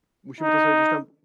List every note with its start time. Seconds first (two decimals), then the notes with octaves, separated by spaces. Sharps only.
0.40 D#4